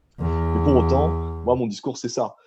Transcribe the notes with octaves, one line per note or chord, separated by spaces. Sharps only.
E2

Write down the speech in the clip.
Mais pour autant, moi, mon discours, c'est ça.